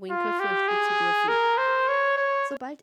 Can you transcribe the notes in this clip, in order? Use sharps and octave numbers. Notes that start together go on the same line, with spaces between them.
F4
G4
G#4
A#4
C5
C#5
C#5